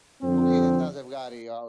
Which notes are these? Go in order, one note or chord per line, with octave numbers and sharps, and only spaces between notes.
F2 D3 F3 C4